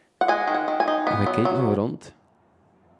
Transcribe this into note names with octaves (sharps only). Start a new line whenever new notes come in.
F#5
G#3 G#5
D#3
F#5
D#3
G#5
D#4
B3
F#3
F#3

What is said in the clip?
En we keken zo rond.